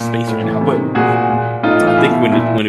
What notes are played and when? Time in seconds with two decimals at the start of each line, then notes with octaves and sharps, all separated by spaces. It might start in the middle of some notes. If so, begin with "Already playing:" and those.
Already playing: A#2
0.27 A2
0.43 E3
0.61 C3
0.78 D#3
0.95 A#2 F#4 G#4
1.30 A#2
1.63 A2 D#4 F4
1.80 E3
1.87 F4
1.98 B2 E4
2.32 A#2 E4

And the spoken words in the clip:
space right now, but I think when it, when